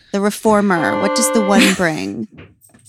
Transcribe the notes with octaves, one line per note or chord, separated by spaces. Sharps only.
D4 C5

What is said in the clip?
The reformer. What does the one bring?